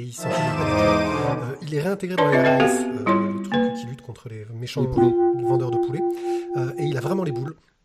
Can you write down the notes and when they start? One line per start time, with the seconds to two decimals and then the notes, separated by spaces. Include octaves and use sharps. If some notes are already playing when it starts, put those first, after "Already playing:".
0.16 D#3 F3 E5 A5 E7
0.49 E2 G#2 D#4 C5 D6 D#7
1.04 B2 D3 C#4
2.18 D4 B4 C#5 D5 A5 C6
2.32 C4 F4 B4 D#5 E5
2.44 C4 B4 E5 G5 A5
2.60 B3 F#4 G4 A4 F5
3.06 G3 E4 F4 C#5 C6
3.52 A#3 B4
4.96 F4 G5